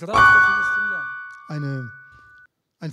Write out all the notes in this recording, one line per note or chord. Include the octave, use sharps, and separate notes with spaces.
C#6 D6 F#6